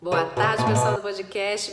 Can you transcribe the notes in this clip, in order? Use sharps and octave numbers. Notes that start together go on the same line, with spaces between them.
C#3 E3
B2
C#3
B2
A2
B2